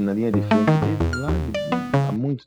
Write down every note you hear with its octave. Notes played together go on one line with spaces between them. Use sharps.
G#2
A3
D#3
G#2
E2
F6
D#2
D5
B3
C#3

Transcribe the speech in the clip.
na linha de frente, desde lá de, há muito